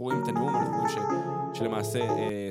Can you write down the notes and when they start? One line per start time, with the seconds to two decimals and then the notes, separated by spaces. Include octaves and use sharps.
0.11 D3 F#3 A#3 A#4
0.23 A#4
0.36 G#4
0.48 A#4
0.54 G#4
0.60 C3 E3 G3 A4
0.73 G#4
0.85 A4
0.98 G#4
1.10 C#3 F3 A3 G#4
1.60 A2 F3 A3
2.01 A4
2.09 D#3 F#3 A3 G#4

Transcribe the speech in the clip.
רואים את הנאום, אנחנו רואים ש, שלמעשה אה,